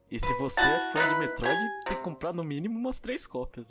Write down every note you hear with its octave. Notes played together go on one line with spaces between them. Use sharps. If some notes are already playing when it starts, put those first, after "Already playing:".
B4
E4 F#4 A5
B3 D#4 E4 B4
G4 G#5
C3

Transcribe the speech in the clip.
e se você é fã de Metroid, tem que comprar no mínimo umas três cópias,